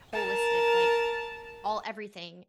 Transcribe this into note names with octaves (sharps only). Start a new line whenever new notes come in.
A#4 A5